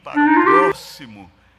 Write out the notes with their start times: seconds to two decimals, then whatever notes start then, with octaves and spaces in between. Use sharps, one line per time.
0.16 D4
0.27 D#4
0.36 F4
0.46 G4